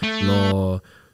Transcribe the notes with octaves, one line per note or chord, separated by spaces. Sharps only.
A3